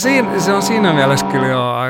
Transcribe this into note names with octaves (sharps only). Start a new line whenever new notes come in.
G2 C#3 F#3 G3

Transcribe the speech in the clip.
siinä, se on siinä mielessä kyllä jo